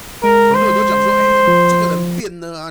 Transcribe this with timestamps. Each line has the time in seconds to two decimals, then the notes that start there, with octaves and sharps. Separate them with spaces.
0.23 G#3 A#4
0.55 C5
1.48 F3